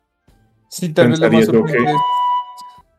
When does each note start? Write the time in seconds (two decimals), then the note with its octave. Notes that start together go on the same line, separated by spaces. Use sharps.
1.61 A#4
1.69 D5
1.77 C#6
1.85 F#5
1.93 B5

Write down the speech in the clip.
Sí, tal vez lo más urgente que- es